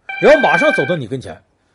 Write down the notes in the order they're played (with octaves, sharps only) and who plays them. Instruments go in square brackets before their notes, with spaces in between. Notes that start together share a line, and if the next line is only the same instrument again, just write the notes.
[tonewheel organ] G5